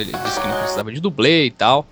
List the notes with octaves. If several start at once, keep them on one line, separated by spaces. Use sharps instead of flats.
C#4 F#4
G4
F#3 C#4 F#4
G#3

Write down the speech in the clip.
Ele disse que não precisava de dublê e tal.